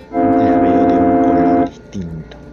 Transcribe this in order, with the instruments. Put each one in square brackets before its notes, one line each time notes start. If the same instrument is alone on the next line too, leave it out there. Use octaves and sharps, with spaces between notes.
[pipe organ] C4 C#4 E4 A4 C5 F5